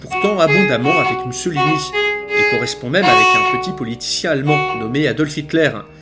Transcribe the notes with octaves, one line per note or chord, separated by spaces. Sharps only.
F#4
G#4
F#4
F#4
G#4
G#4
F#4
F#4